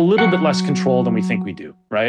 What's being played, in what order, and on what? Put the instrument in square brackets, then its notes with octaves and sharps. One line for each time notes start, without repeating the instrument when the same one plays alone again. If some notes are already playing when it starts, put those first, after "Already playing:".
[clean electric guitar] F#3 F#4 F#5